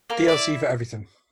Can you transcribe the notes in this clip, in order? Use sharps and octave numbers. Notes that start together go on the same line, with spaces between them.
A#3 A#4
E4 D5 E5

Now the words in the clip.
DLC for everything.